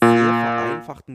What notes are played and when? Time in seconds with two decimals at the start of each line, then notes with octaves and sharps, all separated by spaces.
0.02 A#2